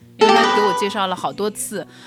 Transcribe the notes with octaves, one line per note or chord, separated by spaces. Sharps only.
A4
G4
D#5
B4